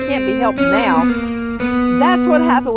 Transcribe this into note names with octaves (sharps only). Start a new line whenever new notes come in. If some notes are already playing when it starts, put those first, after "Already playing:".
Already playing: C4
C#4
C4
B3
A#3
B3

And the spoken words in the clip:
can't be helped now. That's what happened